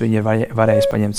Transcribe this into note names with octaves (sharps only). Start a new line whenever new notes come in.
C#5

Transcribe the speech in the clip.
viņu ir varējis paņemt